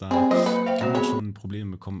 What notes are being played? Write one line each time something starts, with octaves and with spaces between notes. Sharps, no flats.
G3 C4 G#4
F#3 A#3 F4 C5 D#5
A#3 B4 C#7
C5 E5 F5 G5
C3 F#3 G#3 C4 F#4
B3 G#4 C#5 B5